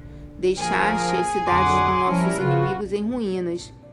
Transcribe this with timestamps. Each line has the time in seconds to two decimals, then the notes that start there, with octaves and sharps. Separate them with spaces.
0.57 F3 A#3 G#4 A#4 G#5
1.47 F2 D3 F#3 F#5 C6 D6
2.05 F3 G3 C#4 E4 A#4
2.38 C#3 F4 F#4 B4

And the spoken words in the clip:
Deixaste as cidades dos nossos inimigos em ruínas,